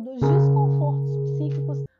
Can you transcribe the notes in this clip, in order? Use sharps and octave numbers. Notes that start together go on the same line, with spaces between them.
C#3 G#4 A#4